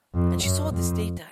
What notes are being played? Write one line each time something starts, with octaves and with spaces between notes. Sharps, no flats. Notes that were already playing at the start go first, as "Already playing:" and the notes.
F2
F#2
F2